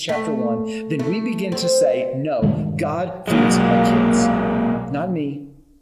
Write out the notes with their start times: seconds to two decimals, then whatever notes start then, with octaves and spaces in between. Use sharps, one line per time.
0.09 A3
0.99 A3
1.52 C4
2.42 G2 A#2 D#3 G#3
3.28 B1 A#2 F#3 G#3 A#3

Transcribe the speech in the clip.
chapter 1, then we begin to say, no, God feeds my kids. Not me,